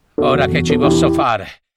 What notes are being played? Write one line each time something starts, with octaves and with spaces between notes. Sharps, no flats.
B2 F#4 A4
F#1
E2
B2 A4
E2 E4 G4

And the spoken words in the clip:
ora che ci posso fare?